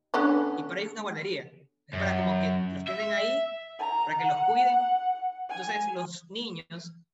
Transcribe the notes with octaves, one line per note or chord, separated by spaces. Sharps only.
D3 B3 C#4
F#2
E5
A#5
F#5
G#5